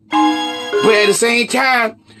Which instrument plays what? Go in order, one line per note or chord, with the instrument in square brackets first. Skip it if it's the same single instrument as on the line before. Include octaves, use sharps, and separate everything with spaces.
[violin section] B3 F5 G#6 [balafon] D#4 G#5 C6
[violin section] F4 F5 G#6 [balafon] G#4